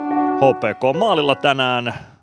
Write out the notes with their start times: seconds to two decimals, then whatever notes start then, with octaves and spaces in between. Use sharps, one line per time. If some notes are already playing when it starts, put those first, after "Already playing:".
Already playing: D4 F#4
0.11 F#4
0.94 B4
1.25 C#4